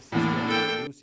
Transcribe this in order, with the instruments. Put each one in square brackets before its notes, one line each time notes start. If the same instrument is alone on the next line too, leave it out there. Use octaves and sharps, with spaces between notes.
[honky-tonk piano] E2 A2 [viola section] A#3 D4
[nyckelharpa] A4 G5